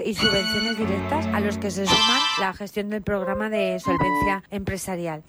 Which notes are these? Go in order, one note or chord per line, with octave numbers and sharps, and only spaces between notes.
A3 F#6 C#7
F#2 A3
A5 B5 C6 D6 E6 G6
C5
E5
C#4 C6
D3 B5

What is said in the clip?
y subvenciones directas a los que se suman la gestión del programa de solvencia empresarial.